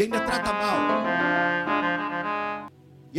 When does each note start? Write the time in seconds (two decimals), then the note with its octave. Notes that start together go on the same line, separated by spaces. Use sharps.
0.11 A3 C4 E4
0.27 F3
0.42 G#3
0.73 B3 D4
0.89 A3 C4
1.04 F3 C4 E4
1.20 D4 F4
1.36 D4 F4
1.66 G#3 D4 F4
1.82 F3
1.98 G#3
2.10 F3
2.23 G#3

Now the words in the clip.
ainda trata mal. E